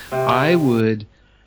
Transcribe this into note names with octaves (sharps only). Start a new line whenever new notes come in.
C3 C4